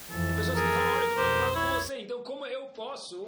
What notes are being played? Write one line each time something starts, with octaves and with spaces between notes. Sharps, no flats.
F2 E3 F3 A4
G#4 A#4
B1 F2 G4 C5
E4 C#5